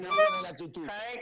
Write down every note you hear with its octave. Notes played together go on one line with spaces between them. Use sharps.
D6
D#5
D6